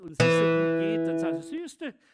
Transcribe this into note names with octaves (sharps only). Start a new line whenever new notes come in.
E3